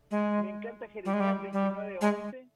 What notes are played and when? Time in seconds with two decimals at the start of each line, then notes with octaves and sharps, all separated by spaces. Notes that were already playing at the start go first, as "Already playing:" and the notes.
0.11 G#3
1.05 G3
1.13 G#3
1.20 G3
1.53 G3
2.01 G#3